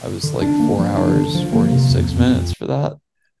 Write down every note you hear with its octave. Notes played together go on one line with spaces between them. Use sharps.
D3
D4
A#3
F3
D4
D3
F3
A#3
C3
F2
F2
F2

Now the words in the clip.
I was like four hours, 46 minutes for that.